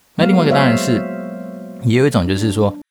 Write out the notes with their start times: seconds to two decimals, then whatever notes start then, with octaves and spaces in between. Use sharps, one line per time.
0.19 F#3 G#3 A#3 B3 F5
0.50 C5 C#5 E5 F5
2.27 D4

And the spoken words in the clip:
那另外一个当然是，也有一种就是说，